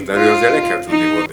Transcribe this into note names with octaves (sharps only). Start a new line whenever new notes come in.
F4
D#4